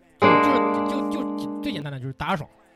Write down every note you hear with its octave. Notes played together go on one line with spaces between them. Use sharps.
G#3 A#3 D4